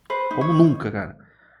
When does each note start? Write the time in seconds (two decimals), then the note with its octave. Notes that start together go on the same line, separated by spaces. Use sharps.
0.10 B4 C5
0.31 D#4
0.41 C#5
0.52 D#4